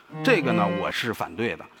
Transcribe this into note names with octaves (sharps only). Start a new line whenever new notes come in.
D#3
F3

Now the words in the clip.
这个呢，我是反对的，